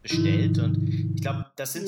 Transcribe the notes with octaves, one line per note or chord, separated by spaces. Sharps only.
G#2 C3 D#3 F3 D#4 E4